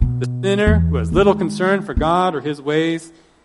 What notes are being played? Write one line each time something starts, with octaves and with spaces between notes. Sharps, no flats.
B2
E2
D#3 G#3
C#4